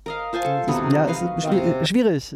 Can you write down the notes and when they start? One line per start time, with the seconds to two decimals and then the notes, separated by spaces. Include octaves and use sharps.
0.06 A#4 D#5 F5
0.33 F4 C5 G#5 A5
0.45 A4
0.68 C3 D#3 F#3 B3
1.07 F#4 B4 D#5 F5
1.47 C3 C4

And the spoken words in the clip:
Ich, ja, es ist schwi- schwierig.